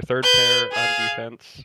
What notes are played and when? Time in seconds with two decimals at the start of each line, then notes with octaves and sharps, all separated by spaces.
0.23 B4 G6
0.72 G#4 F5